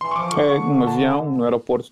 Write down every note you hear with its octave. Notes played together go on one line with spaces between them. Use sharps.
E3 C6
C#6
F3 D6
D3 C#6
D3
A5